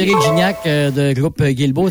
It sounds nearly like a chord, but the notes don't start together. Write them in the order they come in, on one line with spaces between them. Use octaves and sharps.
C#6 A4 C5 C#5 E5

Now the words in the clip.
Éric Gignac de Groupe Guilbeault.